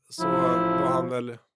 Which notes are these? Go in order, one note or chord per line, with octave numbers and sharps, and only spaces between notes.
A1 F3 E4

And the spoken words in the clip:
så var han väl